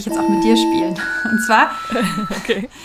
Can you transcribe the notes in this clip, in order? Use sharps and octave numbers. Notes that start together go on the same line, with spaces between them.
E4 D#5 A5
F6 F#6 G#6
E6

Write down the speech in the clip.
ich jetzt auch mit dir spielen. Und zwar okay.